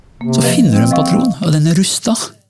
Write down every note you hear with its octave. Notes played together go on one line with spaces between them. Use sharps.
C3 A#3
F3 B4 D#5
C4
D#5 F5 C#6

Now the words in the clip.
Så finner du en patron, og den er rusta.